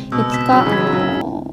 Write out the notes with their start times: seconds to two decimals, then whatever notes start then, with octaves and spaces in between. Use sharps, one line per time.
0.12 B2 E6
0.32 B6 E7
0.52 C#3 F#3 E6
0.66 E3 G#3
0.73 G#6 B6
0.79 C#3 F#3
0.92 C#3 F#3 E6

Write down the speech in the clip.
いつかあの